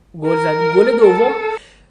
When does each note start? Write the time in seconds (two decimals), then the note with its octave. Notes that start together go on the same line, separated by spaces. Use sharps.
0.26 A#4
1.02 A4